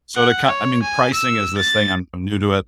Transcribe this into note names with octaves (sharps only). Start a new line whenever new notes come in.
F#5
C#5
G#5
E6
A6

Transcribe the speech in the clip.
So to cut, I mean, pricing is this thing. I'm, I'm new to it.